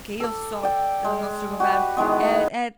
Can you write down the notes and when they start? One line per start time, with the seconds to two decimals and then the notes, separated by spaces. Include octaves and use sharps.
0.20 A4 D6
0.63 D5 G5
1.05 G#3
1.60 F#4 G4 B4
1.97 D#3 E3 G#3 B3